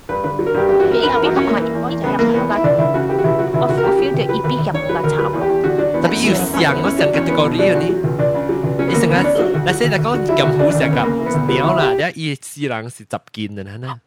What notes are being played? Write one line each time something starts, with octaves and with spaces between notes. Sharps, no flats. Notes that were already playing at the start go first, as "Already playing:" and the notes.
G2 B4
D3 B4
F#3
A#4
G2 G4
F#2 G4
E3 F#4
A#4
F#2 B4
E3 A#4
F#2 F#4
C#4
E3 A#3
E3
E2
E2
C#3 B3
E3 A#3
E2 B3
E3
E4
C#2 D4
C#2 E4
C#3 F#4
E3 G4
F#4
C#2 E4
F#3 F#4
C#2 E4
C#2 F#4
A#4
C#3 G4
F#3
C#2
F#3 B4
D2 B4
D2
D3 C#5
F#3 B4
D2 A#4
F#3 B4
E2
G4
E2
D3 F#4
F#3 D4
E2 B3
F#2
E3
F#2
E3 C#4
F#2 B3
E3 C#4
F#3 D4
E2 C#4
E2 B3
B2
F#3 D4
E2 F#4
F#3
C#2
C#2 D4
C#3
F#3
C#2
F#3 C#4
B3
D2 A#3
D2 B3
C#4
D3 D4
F#3 F#4
D2 F#4
F#3 F#4
D2
D2
D3 F#4
F#3 E4
D2 F#4
E3 D4
D2 D4
C#4
D2 B3
C#3 A#3
E3
B3
D2
F#3 B3
D2 E4
G4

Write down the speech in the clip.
I bi bo ka bo ka chao. ga wa wa feel the i bi kiam hu ga chao lo. Tapi i sang o sang category ni. 你成个，嗱先嚟讲剑湖成个一鸟啦，你一世人是十件嘅啦。